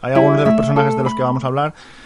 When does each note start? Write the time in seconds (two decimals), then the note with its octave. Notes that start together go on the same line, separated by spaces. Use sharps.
0.15 G3 E4
0.45 A3 E5
0.76 A4
1.06 B5